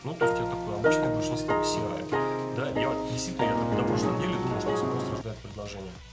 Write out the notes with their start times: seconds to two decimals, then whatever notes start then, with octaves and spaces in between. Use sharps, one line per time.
0.21 F3 F4 A#4 D#5 A#5
0.84 D#3 D#4 A#4 D#5 A#5
1.48 F4 G#4 D#5 A#5
2.12 C3 C4 F4 G#4 D#5 A#5
2.75 D#4 G#4 D#5 A#5
3.39 A#2 A#3 D#4 G#4 D#5 A#5
3.55 A#2 A#3
3.71 G#2 G#3
3.87 F3
4.02 F#3 D#4 G#4 C#5
4.19 F3
4.30 F3
4.35 F#3
4.51 G#2 G#3
4.66 D#4 G#4 C#5
4.82 C3 C4
4.98 C#3 C#4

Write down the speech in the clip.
Ну, то есть я такое обычное большинство, серое. Да, я вот действительно, я до, до прошлой недели думал, что спрос рождает предложение.